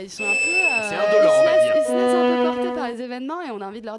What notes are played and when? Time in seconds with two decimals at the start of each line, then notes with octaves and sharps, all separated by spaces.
0.20 E7
0.96 D#5
1.88 B3